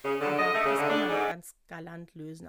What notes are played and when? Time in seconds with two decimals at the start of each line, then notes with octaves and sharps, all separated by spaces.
0.05 C#3
0.21 D3
0.39 D#5
0.54 A3
0.66 C#3
0.78 D3
0.90 D4
1.09 G#2